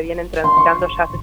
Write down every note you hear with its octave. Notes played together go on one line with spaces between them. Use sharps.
C6
C#6